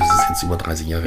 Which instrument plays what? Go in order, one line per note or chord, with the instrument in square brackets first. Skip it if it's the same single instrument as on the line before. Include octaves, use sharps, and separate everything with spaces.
[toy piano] G#5
E6
G5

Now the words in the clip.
es ist jetzt über 30 Jahre